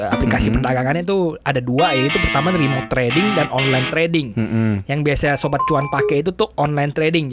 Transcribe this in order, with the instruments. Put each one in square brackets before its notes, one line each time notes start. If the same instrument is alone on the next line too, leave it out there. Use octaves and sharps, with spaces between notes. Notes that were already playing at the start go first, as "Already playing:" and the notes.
[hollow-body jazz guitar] A#3 B3 A#4 D5
[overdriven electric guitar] D#4
A2
B1 C3
E3 G#3
[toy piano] G#5
A#5
C6
G#5
G#4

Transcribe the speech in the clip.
Aplikasi perdagangannya tuh ada dua yaitu pertama remote trading dan online trading. Mm-mm. Yang biasa sobat cuan pakai itu tuh online trading.